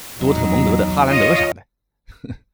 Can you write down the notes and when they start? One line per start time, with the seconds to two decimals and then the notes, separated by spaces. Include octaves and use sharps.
0.18 E2 F#3 D#4
1.09 F4 C#5 D#5